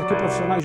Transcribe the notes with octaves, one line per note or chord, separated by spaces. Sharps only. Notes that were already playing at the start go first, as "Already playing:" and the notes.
Already playing: F#3 D5 D6
C2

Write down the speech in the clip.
aqui profissionais